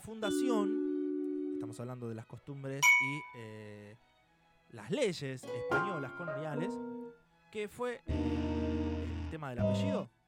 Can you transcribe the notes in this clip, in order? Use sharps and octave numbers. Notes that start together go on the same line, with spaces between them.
D4 F#4
B5 C#7 D7
C#4 B4
C3 C#4 F4 G#4 F5 G5 C6 F6
D#5
B3 A#4
E2 C3 A#3 D4 D#4
G#2 C3 G3 B4 D#5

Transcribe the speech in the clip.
fundación, estamos hablando de las costumbres y eh, las leyes españolas coloniales, que fue el, el tema del apellido